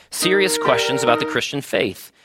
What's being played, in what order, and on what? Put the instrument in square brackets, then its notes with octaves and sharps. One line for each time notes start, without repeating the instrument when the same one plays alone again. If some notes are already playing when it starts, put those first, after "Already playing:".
[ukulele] D#4 [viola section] A#4
[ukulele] G4 D5 G5
D#4